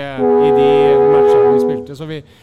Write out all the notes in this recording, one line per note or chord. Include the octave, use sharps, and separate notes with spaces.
B3 G#4